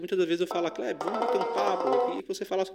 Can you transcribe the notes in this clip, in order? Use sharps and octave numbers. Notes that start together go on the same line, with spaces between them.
A3
G3
G#3
A3
A#3
B3
A#3
F3
F#3
F3
C4
B3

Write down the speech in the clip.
muitas vezes eu falo, Kleber, vamos bater um papo, eu queria que você falasse um